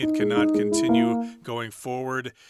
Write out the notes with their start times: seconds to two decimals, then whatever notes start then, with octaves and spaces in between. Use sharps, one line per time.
0.02 D#4
0.20 G#3
0.37 D#4
0.54 G#3
0.72 E4
0.89 A#3